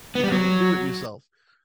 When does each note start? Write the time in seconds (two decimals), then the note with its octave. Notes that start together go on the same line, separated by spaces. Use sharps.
0.15 B3
0.24 G3
0.32 F#3